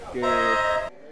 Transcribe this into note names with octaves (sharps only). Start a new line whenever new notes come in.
C5 D#5 E5 A#5 G#6